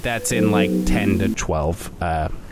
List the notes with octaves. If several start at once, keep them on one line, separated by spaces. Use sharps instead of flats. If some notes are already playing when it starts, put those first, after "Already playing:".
B4
F#3 B3 D#4 A4 C5
A4 C5
G4 B4
A3 C4 E4 G4 B4